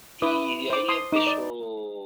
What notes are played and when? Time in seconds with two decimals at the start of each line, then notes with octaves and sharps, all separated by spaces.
0.22 E4 B4 D6 D#6
0.70 C5 D6
0.89 A5 C6 D#6
1.12 D#4 D6
1.27 D5